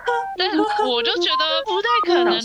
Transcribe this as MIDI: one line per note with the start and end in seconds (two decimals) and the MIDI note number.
0.07 0.34 79
0.37 0.48 66
0.52 0.62 63
0.66 0.84 80
0.95 1.10 70
1.15 1.24 65
1.30 1.44 84
1.49 1.65 73
1.66 1.79 81
1.87 2.04 87
2.06 2.32 65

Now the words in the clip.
但我就觉得不太可能。